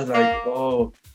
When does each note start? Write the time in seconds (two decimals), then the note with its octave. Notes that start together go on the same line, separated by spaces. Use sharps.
0.14 A#3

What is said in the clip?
was like, oh,